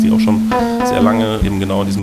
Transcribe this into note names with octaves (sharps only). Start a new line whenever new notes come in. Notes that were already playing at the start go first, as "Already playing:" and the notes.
Already playing: A3
B3
A#3
B3
A#3
G3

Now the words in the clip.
die auch schon sehr lange eben genau in diesem